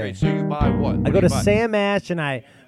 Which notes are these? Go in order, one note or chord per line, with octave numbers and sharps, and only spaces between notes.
D#3 G3
B1 G2 A#3